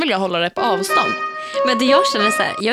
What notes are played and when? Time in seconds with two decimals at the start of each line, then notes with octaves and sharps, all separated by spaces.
0.57 G4
0.89 D#5
1.54 C#5
1.86 C#5
2.19 D#5